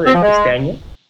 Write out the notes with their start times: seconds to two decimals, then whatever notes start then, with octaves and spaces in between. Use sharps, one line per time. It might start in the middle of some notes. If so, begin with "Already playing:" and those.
0.06 C4
0.14 F3
0.22 G#3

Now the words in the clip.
De este año.